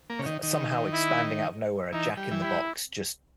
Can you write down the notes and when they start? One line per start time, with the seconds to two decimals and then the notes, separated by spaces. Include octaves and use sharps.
0.10 A#3
0.19 C#3
0.26 D#3
0.43 D#3
0.93 E4
1.92 E3 D#4
2.17 G3
2.31 E3
2.41 G3 E4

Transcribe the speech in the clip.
somehow expanding out of nowhere, a Jack in the Box just